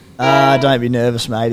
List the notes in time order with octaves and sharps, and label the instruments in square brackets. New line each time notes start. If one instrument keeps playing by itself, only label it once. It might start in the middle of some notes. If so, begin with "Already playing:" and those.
[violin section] E4 [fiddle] A#4